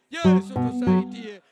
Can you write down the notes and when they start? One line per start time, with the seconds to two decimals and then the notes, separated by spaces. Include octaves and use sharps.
0.24 F#3
0.56 B2
0.87 F#3